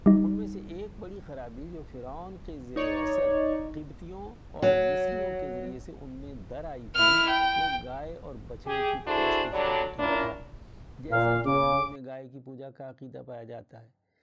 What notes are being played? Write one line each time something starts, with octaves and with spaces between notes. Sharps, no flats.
G3 D#4
D#4 C#5 D5
F#3
E4 F6
G5
G4 G#4
D4 E4 F#4 G#4 A4 C5
D3 F#3 G3 D4
C#4 D4 E4 F4 A#4
A#2 F5
C#3 D6